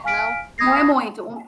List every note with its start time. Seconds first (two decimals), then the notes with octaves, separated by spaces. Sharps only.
0.04 F5 G#5 F6 B6 D7
0.58 B5 D#6 G#6 A#6 C7